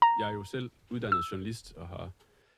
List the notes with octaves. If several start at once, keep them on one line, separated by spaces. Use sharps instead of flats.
A#5
E6